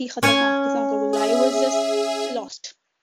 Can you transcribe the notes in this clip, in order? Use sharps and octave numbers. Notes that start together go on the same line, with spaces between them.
C#4 C#5 G#5
G#4 E5